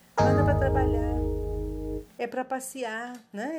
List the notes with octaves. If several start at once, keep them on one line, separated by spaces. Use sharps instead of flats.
G1 D#2 D#4 G#4 A#4